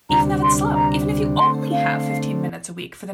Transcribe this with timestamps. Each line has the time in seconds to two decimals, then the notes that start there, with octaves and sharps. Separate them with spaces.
0.09 D2 C3 G3 D4 A#5
0.41 C6
0.69 A5
0.74 A#5
1.37 D3 A3 C4 C6
1.71 F5